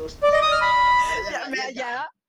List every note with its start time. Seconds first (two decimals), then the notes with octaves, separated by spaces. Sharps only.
0.23 D5
0.33 D#5
0.42 D#6
0.52 F6
0.61 B5